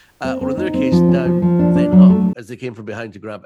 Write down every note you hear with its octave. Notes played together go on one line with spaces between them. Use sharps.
C4
C4
D#4
C4
F3
C#4
F3
F3
D4
D4
F#3
A3